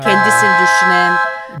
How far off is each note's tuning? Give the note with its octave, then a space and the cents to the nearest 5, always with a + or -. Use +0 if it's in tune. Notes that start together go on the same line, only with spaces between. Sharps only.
C5 +0 E5 +0 G#5 +10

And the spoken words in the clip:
kendisini düşünen,